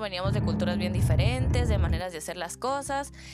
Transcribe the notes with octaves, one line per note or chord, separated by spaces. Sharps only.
D#1 A#1 F2 D3
F#2 F3 G3 G#3
D#1 G#1 C3 C4
E1 A1 D2 D3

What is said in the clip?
Veníamos de culturas bien diferentes, de maneras de hacer las cosas.